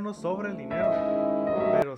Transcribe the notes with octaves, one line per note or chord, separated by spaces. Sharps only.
D2 C#3 E3 A3
E5
G#2 D#3 G#3 C#4 E4 D#5
G2 D#3 F#3 A3 D#5
E5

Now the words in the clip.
nos sobra el dinero, pero